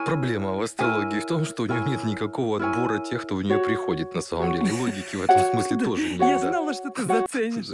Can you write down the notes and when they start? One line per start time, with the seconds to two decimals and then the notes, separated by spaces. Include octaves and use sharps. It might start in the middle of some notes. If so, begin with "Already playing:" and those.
Already playing: E4 A#4 C#5 G#5
0.79 E4 A#4 C#5 G#5
1.69 E4 A#4 C#5 G#5
2.59 E4 A#4 C#5 G#5
3.49 F#4 C#5 F#5
4.39 F#4 C#5 F#5
5.29 F#4 C#5 F#5
6.19 F#4 C#5 F#5
7.08 F#4 C#5 F#5